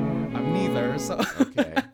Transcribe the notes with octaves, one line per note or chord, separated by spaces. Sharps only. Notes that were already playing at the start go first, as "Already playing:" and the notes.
Already playing: C#3 E3 A3
B2 A3 C#4 G#4 B4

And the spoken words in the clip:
I'm neither. So okay,